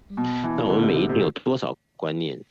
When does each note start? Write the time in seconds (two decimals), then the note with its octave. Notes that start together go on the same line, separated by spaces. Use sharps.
0.17 B2
0.44 E3
0.70 D3
0.82 C3
0.96 C3
1.09 C3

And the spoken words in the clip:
嗯，那我们每一天有多少观念？